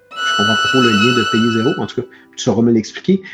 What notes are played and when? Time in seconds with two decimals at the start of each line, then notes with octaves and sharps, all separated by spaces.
0.15 E6 F#6